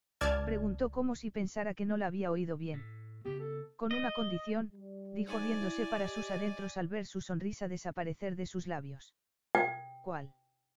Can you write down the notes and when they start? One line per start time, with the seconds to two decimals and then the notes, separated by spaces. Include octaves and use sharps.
0.21 C#2 D5 A5 F6 G#6 A6
2.73 A2
3.25 C#3 B3 G4
3.40 A4
3.91 D#5
4.72 G3
5.26 G#2 D5 G#5
5.59 E4
5.97 G4 D#5
9.55 G5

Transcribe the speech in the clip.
Preguntó como si pensara que no la había oído bien. Con una condición, dijo riéndose para sus adentros al ver su sonrisa desaparecer de sus labios. ¿Cuál?